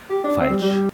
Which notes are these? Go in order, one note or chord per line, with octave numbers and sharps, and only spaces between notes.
G4
D4
C4
G3
G3